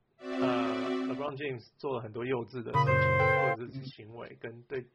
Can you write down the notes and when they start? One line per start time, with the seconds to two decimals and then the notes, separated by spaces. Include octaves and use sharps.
0.17 C4 F#4 D5 E5
2.73 A#2 C#3 B5 D#6
2.86 F#2 C5 G6 E7
3.19 A4 B4 G5
3.37 F5 A5 C6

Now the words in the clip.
呃、uh,，LeBron James 做了很多幼稚的事情，或者是行为，嗯、跟对